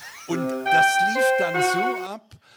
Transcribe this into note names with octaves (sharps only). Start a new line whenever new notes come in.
C3
G5
C5
F#4